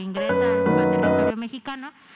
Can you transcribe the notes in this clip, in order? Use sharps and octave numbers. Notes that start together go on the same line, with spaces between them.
C#5
F#2 B4
D#3 F#3 A#3 B4
F#2 B4 D#5